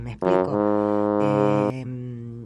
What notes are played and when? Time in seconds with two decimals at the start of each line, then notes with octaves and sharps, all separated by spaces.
0.22 F#2
0.51 G#2